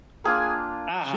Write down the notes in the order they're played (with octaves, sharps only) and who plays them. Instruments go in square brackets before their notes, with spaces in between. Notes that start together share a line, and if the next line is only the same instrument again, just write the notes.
[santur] A#3 D4 F4 G#4 G#5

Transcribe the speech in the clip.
Aha.